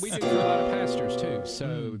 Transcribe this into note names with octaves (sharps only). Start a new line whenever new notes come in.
B2 F#3 A#3 B3 F4 G4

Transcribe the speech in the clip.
we, do, we, do, for a lot of pastors too so mm.